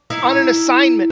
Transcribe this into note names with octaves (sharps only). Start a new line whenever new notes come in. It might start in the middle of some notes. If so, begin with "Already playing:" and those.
D#4 E4 E5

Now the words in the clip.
on an assignment.